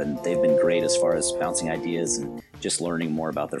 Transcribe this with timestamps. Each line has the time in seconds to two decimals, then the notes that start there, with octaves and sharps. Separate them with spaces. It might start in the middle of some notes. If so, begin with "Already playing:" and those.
Already playing: A3
0.15 F3
0.30 F3
0.73 F3
1.04 C3
1.47 D3
1.62 A#2
2.22 A#2